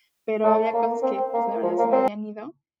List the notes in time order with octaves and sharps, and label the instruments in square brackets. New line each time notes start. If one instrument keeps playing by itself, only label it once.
[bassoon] A3
A#3
C4
A#3
F3
A#3
C4